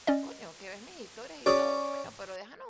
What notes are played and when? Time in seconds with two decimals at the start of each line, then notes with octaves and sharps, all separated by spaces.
0.07 C#4 D5 D#5
1.46 C#4 F#4 G#4 D5